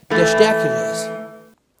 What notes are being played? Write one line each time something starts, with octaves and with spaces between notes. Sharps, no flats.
E3 A3